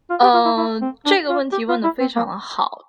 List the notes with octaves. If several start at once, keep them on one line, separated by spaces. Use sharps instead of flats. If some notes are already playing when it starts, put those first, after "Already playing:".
F4
G4
F4
E4
E4
C4
D4
F4
G4
F4
E4
C4
A#3